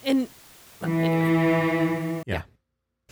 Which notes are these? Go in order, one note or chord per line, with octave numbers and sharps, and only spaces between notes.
E3